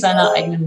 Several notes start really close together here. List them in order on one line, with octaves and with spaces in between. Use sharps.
D#5 E5 C5 G#4 G5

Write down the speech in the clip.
seiner eigenen